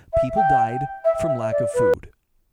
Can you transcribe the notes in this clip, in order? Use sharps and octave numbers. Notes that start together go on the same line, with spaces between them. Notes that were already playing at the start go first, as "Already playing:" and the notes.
E5
G5
E5
E5
D5
B4